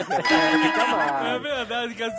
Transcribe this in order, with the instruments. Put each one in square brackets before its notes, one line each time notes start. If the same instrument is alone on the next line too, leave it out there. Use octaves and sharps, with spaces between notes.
[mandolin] D#4 G#5 B5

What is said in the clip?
É, fica É mal. verdade, cara.